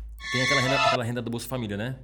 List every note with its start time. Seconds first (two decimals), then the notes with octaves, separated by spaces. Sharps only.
0.17 C#6 A6 B6 C7
0.59 E5 F5 A5 B5 D#6 E6